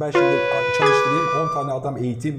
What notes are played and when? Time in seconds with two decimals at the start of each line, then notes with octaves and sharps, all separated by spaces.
0.15 F4 B4 C#5
0.82 G#4 D6 G#6